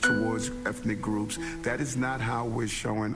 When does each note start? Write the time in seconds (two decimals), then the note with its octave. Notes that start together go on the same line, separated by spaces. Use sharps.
0.03 B3 F#6
1.36 E3